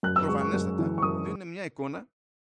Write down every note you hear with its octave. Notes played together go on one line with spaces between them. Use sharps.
F#2 F#6
E6
G#3 C#6
C#6
F#2
E3
C#6
F#2 D#6